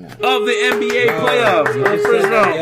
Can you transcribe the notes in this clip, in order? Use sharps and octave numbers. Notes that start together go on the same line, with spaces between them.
G#4
A4
A4
G#4
G4
G#4
G4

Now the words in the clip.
of the NBA playoffs, You of the just first round.